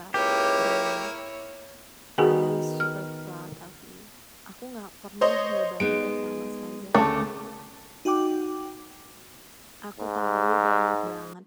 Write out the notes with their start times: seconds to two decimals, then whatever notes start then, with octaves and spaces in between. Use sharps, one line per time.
0.14 C#2 A#3 E4 G4 C#5
2.18 D#3 B3 F#4 G#4 G#5
2.80 F6
5.21 C5 C#5 D#5
5.80 G#3 B3 D#4 D7
6.95 D2 C#3 A3 A5 D6
8.05 D#4 F#4 F#5 G5 D6
10.00 G#2